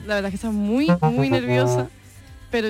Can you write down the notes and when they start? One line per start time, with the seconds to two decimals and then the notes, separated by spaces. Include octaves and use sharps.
0.88 F3
1.02 D#3
1.17 C#3
1.31 A#2
1.45 B2